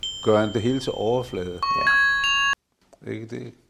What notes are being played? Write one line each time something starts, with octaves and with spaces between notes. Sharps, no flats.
G7
C#6
G#6
F7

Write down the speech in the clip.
gøre det hele til overflade. Ja. Ikke det?